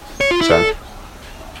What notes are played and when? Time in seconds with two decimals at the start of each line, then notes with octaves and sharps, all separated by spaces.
0.21 C#5
0.31 F4
0.41 E4
0.51 A4